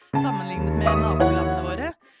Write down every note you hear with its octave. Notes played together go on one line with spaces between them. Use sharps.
C#3 A5
D#2
E5 C#6 D#6
E4 C#5 F#5